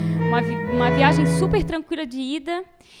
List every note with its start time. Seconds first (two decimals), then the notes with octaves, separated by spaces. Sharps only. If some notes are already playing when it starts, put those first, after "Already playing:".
Already playing: G#2 E3
0.19 A#4
0.64 E2 C#3 E3 B4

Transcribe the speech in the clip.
Uma, vi uma viagem super tranquila de ida.